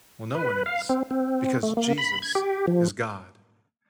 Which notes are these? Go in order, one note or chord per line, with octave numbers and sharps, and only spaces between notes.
B4
F5
C4
C4
A3
A#3
B5
G#6
G4
F3